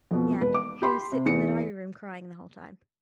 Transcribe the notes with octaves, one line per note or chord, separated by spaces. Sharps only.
F2 B2
E1 B4
D6
G4 B5 C6
C3
E2 C#7